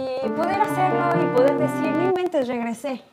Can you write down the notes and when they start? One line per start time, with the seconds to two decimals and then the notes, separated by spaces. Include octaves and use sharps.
0.23 A3 D4
0.46 D#4
0.69 C#3
0.91 A#3
1.14 F3 D4
1.37 C#4
1.59 C3 D4
1.82 G#3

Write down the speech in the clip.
y, y poder hacerlo y poder decir, no inventes, regresé.